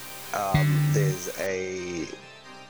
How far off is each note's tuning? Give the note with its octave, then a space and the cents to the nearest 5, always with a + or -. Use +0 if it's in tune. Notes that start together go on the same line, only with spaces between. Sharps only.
D3 +20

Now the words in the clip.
Um, there's a,